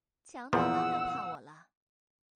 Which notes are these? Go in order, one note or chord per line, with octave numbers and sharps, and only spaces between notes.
E2 A#2 F3 F#5 E6